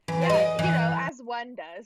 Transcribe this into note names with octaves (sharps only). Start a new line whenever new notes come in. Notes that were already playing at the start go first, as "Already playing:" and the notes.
E3
D#5
E3